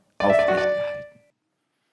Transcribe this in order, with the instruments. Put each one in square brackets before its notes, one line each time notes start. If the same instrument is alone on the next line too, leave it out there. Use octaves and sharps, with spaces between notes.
[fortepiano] D5
E5
D5
F#4
D5